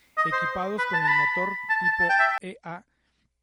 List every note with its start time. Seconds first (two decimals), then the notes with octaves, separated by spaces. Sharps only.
0.17 D#5
0.32 C5
0.79 B4
0.94 A5
1.04 A5
1.08 B5
1.69 A5
1.84 A5
2.00 A5
2.09 G5
2.19 E5